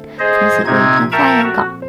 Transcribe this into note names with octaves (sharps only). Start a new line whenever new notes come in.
G#4 C5 D#5
C3 C4 D#4 G#6
A#4 E5 G5 A5 A#5 C#6
F#4